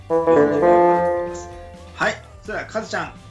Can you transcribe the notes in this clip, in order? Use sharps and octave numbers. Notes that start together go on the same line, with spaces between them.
E3
E3
D3
F3